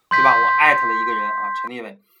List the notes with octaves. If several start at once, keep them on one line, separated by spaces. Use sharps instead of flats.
C6 G6 B6